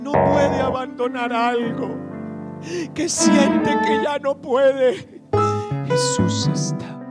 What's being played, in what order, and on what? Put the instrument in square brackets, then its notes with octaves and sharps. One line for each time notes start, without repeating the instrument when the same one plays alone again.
[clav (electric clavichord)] C#2 F#2
[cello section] G3 A3 A#3 D#4 E4
A3 A4
[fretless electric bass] G#2 [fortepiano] G#4 E6
[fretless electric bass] C#3
[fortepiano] B4
[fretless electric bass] G#2 A3 C#4
D3 D#3 F#3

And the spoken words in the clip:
no puede abandonar algo, que siente que ya no puede. Jesús está